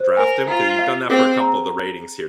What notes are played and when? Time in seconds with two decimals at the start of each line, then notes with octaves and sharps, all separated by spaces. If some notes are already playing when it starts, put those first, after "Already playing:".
Already playing: C5
0.17 A#4 G#5
0.48 F4 A#5
0.79 F5
1.10 C4 G#4
1.40 A#5